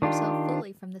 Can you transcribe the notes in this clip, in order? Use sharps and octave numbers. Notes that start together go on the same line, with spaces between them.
D#3 D4 F4 G4